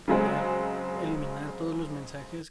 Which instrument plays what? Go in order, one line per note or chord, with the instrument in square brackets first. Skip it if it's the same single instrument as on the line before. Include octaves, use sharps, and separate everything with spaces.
[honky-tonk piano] C#3 F#3 G#3 C4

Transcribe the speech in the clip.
poder eliminar todos los mensajes